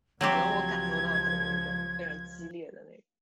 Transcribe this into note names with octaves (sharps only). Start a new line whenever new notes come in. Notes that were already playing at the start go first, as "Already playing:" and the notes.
C#2 F3 F#3 C4 G4 G#6